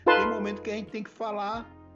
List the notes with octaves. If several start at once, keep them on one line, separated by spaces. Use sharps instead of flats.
D#4 F4 A4 B4 A5 C6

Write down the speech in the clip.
Tem momento que a gente tem que falar